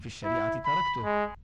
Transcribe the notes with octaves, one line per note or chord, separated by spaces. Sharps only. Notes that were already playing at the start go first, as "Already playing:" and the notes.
E4
B5
G#3